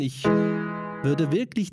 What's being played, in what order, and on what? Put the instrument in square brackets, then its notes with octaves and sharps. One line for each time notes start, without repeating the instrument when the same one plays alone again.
[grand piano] E3 G#3